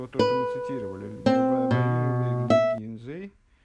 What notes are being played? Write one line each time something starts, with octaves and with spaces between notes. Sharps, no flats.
B4
C4
B2
E5